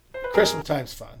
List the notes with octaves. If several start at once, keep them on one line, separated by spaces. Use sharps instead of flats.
C5
B4
G#1 G#4 A#4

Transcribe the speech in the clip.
Christmas time's fun.